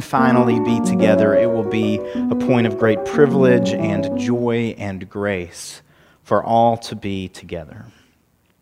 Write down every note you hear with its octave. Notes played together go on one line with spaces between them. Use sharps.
A#3
F#4
D4
A#3
F#3
C#4
E4
C#5
A#4
F#4
D5
B4
B3
B4
F#4
E4
C#5
G4
A#3
F#3
C#4
G3
E3
C#4
B3